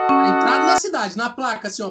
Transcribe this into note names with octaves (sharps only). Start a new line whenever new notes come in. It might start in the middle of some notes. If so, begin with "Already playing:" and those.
Already playing: F#4 A4 D#5 F#5
C#4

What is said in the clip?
Na entrada da cidade, na placa, assim, ó.